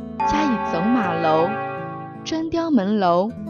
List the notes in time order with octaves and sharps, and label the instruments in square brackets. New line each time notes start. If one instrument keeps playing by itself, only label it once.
[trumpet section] C#4 G4 [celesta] A5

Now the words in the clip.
加以走马楼、砖雕门楼、